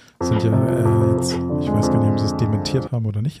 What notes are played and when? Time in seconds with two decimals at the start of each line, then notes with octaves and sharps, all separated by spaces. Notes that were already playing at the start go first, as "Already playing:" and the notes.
0.21 F2
0.36 F2
0.53 C3
0.69 F3
0.85 F2
1.01 F2
1.18 F2
1.34 F2
1.49 D3
1.67 G#3
1.83 F2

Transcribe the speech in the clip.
Sind ja äh, jetzt, ich weiß gar nicht, ob sie es dementiert haben oder nicht,